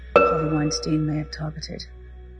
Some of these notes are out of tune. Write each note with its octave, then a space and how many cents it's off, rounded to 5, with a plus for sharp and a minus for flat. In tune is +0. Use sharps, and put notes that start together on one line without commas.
A#4 +35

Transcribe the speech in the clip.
Harvey Weinstein may have targeted?